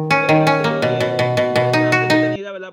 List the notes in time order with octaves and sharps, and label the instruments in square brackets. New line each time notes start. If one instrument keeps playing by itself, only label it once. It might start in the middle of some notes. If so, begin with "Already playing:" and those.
Already playing: [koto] D#3
C#4
D#3
C#4
A#3
B2
B2
B2
B2
B2
D#4
F#4
D#4